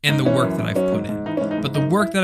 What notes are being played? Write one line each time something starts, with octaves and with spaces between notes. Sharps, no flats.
G#2 D#4
E3 C#4
F#2
F#2
F#3 C#4
G#2
G#2
E3 D#4
C#4
G#2
D#4
G#2
F#2 D#4
E4